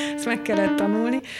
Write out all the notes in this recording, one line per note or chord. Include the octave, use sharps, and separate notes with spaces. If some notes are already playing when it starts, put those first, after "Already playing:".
Already playing: D4
D#4
D4
D#4